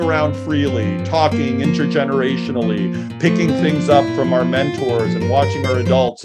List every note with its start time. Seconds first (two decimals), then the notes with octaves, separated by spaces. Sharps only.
0.01 G2 C4
0.18 G2
0.34 G2
0.50 G2
0.66 G2 C4
0.82 F3
0.99 G2
1.15 G2
1.31 G2 A#3
1.47 G2
1.64 F3 A#3
1.80 F3
1.96 F3
2.12 F3
2.28 F3
2.45 G2
2.62 F3
2.77 F3
2.94 A#2
3.10 A#2
3.26 F3 A3
3.42 A#2
3.48 C4
3.58 F3
3.69 D4
3.75 F3
3.91 A#2 E4
4.07 A#2
4.24 F3
4.40 F3
4.55 A#2 F4
4.72 A#2
4.78 G4
4.89 A#2
4.99 A4
5.04 F3
5.20 G2 A#4
5.36 G2
5.42 A#4
5.53 G2
5.64 C5
5.70 G2 A#4
5.85 F3 C5